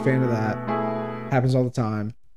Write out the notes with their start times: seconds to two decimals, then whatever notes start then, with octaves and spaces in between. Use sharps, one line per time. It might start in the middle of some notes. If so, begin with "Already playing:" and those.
Already playing: B2 A3 E4 G#4
0.24 B2
0.67 A3 E4 G#4